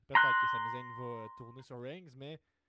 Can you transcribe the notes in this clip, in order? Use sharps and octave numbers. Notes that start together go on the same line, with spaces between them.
A#5 C6 F#6